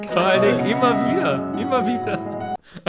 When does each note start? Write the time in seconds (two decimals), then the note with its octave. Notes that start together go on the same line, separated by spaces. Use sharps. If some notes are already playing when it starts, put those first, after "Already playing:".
Already playing: G#3
0.10 F#3 D#5
0.20 D#5
0.26 C#5
0.34 B2
0.43 D#5
0.58 C#3 F#5
0.69 E5
0.80 G#3 D#5
0.91 E5
1.06 F#2
1.30 G#3
1.54 G#2 F#5
1.78 F#3
2.01 A2
2.25 G#3
2.40 F#5